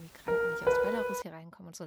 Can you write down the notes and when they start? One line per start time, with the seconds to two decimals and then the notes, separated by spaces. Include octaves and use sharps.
0.28 A#4
0.67 B4